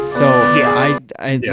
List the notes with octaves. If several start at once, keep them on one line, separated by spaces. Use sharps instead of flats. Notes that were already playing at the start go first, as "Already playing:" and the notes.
Already playing: F4 G#4
B3 D5
B3
G#4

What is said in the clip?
So Yeah. I I Yeah.